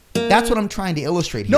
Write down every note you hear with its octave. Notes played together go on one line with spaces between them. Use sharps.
A#3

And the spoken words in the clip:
That's what I'm trying to illustrate here.